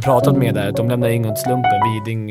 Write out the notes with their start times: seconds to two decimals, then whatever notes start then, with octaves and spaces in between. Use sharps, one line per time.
0.04 F#5
0.13 E5
0.22 C#2 C#3 F#3 C#5
0.75 C#5
1.01 C#5
1.29 E5
1.46 F#5
1.64 F#5
1.82 B5